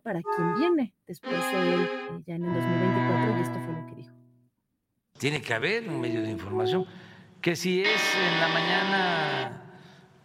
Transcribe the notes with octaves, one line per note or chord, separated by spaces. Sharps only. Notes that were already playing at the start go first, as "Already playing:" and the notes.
F#4 G#4 A5 D#6
C4 G#4
B2 E4
E4
F#4
G3 D#4